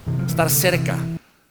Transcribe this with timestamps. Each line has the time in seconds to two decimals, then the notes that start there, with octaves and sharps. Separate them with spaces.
0.07 C3 E3
0.19 F3
0.29 E3
0.40 C3
0.51 D3
0.68 D3
0.73 C3 E3